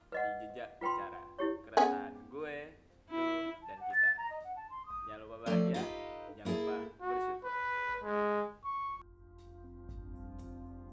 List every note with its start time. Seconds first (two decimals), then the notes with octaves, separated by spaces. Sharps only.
0.12 B4 D#5 F#5
0.81 F4 B4 G5 B5 C6
1.39 E4 G4 C#5
1.77 B3 C#4 G#4
3.10 E4
3.63 A5
3.80 F#5
3.92 A6
4.18 A#5
4.30 D#5
4.44 F#5
4.56 A5
4.70 C6
4.86 D#6
5.46 F3 A3 C4 C#4 D5
5.74 D#4 F4 G4 A4 B4 D#5
6.45 A#3 E4 G#4 A4
7.01 F#4
7.44 B4
8.03 G#3
8.64 C#6